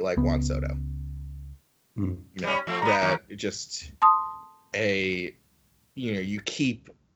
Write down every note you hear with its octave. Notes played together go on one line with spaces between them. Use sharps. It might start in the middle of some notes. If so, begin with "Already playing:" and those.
C#2 B3
G3 C#4
F3 A3 C4
G3 B3 A#5
D#2 A#3 C#4
A5 C6 D#6